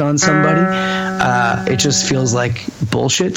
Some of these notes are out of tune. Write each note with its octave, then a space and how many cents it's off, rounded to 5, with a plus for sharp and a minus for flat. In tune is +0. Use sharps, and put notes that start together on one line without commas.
F#3 +35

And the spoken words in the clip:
on somebody uh, it just feels like bullshit